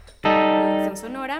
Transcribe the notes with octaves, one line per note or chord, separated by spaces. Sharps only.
G3 D#4 A4